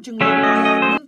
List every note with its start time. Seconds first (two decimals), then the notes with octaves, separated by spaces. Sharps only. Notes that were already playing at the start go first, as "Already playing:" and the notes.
0.21 F#3 A3 C#4 E5
0.43 D#5
0.65 D#5
0.82 C5